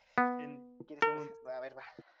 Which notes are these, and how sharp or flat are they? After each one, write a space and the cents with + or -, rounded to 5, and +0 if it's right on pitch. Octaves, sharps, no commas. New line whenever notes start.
B3 +0
A#4 -40